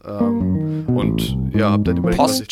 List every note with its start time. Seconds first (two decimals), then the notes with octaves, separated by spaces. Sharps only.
0.20 A#3
0.40 F#2
0.55 D#3
0.88 B2
1.02 A1
1.28 C2
1.54 G#2
1.86 F2
2.04 F3
2.19 C4